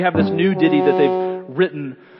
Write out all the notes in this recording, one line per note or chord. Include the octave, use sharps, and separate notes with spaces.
G2 G3 G4
F#3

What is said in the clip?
have this new ditty that they've written